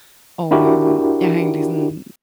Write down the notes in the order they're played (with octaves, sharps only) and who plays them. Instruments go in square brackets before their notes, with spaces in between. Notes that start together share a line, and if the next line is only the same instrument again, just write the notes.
[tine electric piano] D4 E4 F#4 G4 A#4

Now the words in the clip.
Og øh, jeg har egentlig sådan,